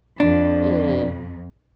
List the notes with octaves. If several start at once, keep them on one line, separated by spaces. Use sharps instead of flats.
F2 D4